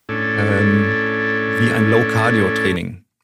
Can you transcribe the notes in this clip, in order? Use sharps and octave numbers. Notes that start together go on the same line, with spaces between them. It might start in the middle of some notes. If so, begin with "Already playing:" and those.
A2 C#4 D4 A4